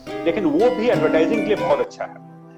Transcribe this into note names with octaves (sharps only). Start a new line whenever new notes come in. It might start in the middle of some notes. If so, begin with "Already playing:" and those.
D#4 G4 G#4
F4 B5
D#3 A3 C#4
D5 F#5
B4 C5 F#5 G5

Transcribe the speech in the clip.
लेकिन वो भी एडवर्टाइजिंग के लिए बहुत अच्छा है।